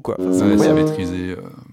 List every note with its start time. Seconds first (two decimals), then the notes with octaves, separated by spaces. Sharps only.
0.18 F#2
0.39 G#2
0.61 D#3